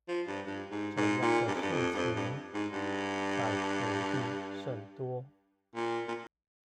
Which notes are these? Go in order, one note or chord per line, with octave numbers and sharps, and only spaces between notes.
F3
G2
G2
G#2
G#2
A#2
G2
F2
G2
F2
G2
F2
G2
G#2
G2
A#2
A#2